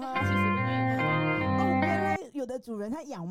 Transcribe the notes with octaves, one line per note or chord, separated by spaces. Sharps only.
G2 F4 C5
A#2 C4
D#3 F4 C5
G2 C4
D#4 G4